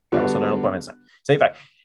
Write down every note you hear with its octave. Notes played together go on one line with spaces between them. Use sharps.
D3 G3 B3 D4 F#4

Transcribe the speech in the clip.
Puis après ça, un autre 0,25